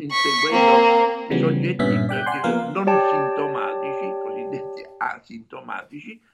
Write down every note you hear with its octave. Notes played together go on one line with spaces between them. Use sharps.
C#6 B6
A#3 C4
C#3 E3 F3 G3 B3 C#4
G2 A#2 B3 C#4 E5 B6
D5 G5 F#6 G6
D5 F#5 G#5 C6
F3 A#3 B3 A#4 F5
G4 C#5 D5 G5 A5